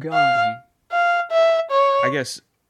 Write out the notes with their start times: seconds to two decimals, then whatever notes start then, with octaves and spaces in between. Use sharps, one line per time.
0.13 F5
0.92 F5
1.32 E5
1.71 C#5